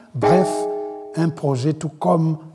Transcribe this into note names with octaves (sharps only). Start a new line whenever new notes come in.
D#4 G#4 D#5 E5 G5 G#5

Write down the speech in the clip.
bref, un projet tout comme